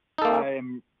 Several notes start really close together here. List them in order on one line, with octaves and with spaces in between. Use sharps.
D#4 A4 A#3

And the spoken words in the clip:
I am